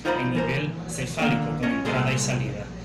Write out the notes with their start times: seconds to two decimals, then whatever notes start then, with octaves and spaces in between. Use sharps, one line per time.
0.05 D#4 F4 C5 D5 A#5 B5
0.35 E3 A#4 C5
1.19 D3 D#3 A#3
1.63 G#3 C#4 C#5 D#5
1.85 C2 A#2 G#3 A4 C6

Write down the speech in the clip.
en nivel cefálico con entrada y salida.